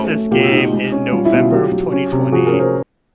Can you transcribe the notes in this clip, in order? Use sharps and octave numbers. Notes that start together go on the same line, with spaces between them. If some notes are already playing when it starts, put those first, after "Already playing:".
Already playing: A3 C#4 F#4
A3
B2 F4 G4
D#4
G#3
C#4
G3 F4
E4
B2
F4
F#3 F4 G4
F#3
C#4
C3
F3 F#4 G#4
G#4 A#4
C#4
A#4 C5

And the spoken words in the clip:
Oh, this game wow. in November of 2020,